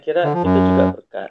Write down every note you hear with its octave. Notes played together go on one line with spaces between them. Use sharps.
D3
F3
F#2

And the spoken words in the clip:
kira itu juga berkah.